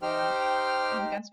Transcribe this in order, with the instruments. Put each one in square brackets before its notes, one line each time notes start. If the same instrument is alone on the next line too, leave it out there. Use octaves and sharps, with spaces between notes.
[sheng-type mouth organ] D#4 G4 C5 G5 F6